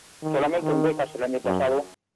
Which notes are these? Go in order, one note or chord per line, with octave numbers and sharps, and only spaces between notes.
D#3
D#3
F#2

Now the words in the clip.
solamente en becas el año pasado